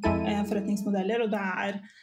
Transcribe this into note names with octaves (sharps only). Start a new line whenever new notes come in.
F2 G#3 E4 A4 D#7